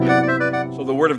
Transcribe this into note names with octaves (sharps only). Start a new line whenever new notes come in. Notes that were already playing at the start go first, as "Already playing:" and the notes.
Already playing: C3 F#3 B3 E4
D5 F#5
D5
C5 E5
B4 D5
D5 F#5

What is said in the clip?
him. So the Word of